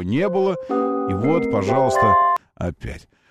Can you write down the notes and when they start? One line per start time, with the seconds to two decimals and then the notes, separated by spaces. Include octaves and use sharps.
0.20 C5
0.69 A#3 C#4 G4 B4 F#5 D#6
1.22 A3 C4 A#4 C7
1.67 G4 G#4 C5 E5 G5
1.93 D5 F5 C6 A6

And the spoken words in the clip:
не было. И вот, пожалуйста, опять.